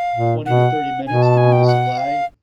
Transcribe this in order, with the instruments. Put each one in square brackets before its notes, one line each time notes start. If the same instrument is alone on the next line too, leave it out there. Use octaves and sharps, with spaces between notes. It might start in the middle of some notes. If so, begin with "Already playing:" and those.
Already playing: [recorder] F5
[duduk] A#2
[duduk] B2 [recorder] F#5
[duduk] B2 [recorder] G#5
[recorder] A5
G#5
G5
F#5
F5